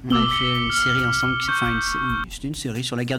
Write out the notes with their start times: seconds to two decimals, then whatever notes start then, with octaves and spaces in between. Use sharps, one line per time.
0.10 D6 E6 F#7 G7
0.31 B6 C#7 G7
0.70 F6 G7
1.48 C#6 G6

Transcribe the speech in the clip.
On avait fait une série ensemble, enfin une, oui, c'était une série sur la guerre